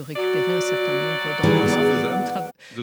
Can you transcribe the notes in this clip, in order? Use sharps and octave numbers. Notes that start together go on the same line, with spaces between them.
F#3 F#4 D5
D#3 E3 G3 G#4
B3
F#5